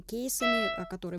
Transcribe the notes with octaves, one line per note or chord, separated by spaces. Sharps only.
E5